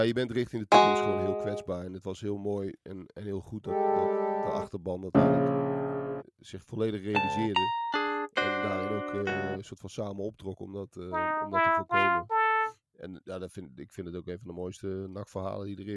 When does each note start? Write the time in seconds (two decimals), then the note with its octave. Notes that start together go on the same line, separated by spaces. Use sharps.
0.72 G#3 F#4
3.66 G3 G#3 G4 A4
5.15 A#1 C#3
7.15 C#2 A5
7.56 A#5
7.94 D4 G#4
8.37 D4 F#4 C5
9.27 C#2 F#2 F#4
11.12 D#4
11.53 E4
11.91 F4
12.31 A4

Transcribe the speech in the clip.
je bent richting de toekomst gewoon heel kwetsbaar. En het was heel mooi en, en heel goed dat, dat de achterban dat eigenlijk eh, zich volledig realiseerde. En daarin ook eh, een soort van samen optrok om dat, eh, om dat te voorkomen. En ja, dat vind, ik vind het ook een van de mooiste NAC-verhalen die er